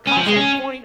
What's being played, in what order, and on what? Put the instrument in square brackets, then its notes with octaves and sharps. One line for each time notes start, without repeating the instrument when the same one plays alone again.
[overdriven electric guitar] C#4
F3
G#3
C#4